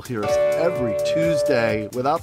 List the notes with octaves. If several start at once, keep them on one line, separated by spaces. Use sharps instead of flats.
D3 D4 F#4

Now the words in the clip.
hear us every Tuesday without